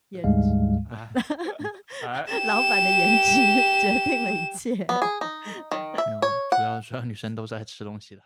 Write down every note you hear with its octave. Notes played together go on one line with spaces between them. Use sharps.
D2 G#2 G3 G#3 F5
G4 E7
B3
G#4
D#4
D#3
E5
C#5
F#5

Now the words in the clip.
颜值，哎哎， 老板的颜值决定了一切。没有，主要主要女生都是爱吃东西的。